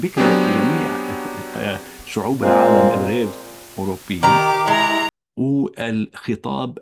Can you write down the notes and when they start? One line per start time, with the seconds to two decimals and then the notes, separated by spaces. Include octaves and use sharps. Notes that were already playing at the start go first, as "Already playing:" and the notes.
0.17 F#3 B3 C4 D4 G4 G#4
2.41 A#2 G#3 A#3 C4
4.23 D#3 G4 A#5 D6
4.67 G#3 E4 A#5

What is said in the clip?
بيكره جميع شعوب العالم الغير أوروبية والخطاب